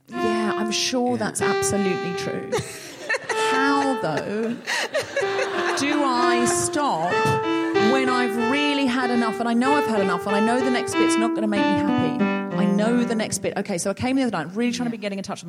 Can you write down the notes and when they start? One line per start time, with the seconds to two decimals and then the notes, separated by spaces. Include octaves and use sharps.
0.14 F4
1.41 G4
1.73 G4
3.31 A4
5.22 G4
5.54 F4
5.85 E4
6.17 F4
7.11 A4
7.43 E4
7.75 G4
8.07 G4
8.39 A4
9.02 G4
9.65 A4
9.97 G4
10.29 A4
10.61 G4
10.92 E4
11.56 D4
11.88 B3
12.20 G3
12.51 F3
12.83 G3